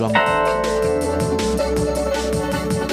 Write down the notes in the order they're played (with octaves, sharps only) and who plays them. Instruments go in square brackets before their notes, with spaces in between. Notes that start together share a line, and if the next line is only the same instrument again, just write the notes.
[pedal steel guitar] A4 C5 E5 F#5 A#5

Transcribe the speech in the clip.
Loan.